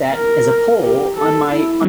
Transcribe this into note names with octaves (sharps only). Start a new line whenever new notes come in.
A#4
G4
A4
E4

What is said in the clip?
that as a poll on my on